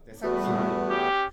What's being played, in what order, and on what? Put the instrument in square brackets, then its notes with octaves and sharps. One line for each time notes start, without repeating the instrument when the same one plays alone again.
[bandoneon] E2 A3 B3 [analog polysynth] G3 F#4 B4
[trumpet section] C#4 G4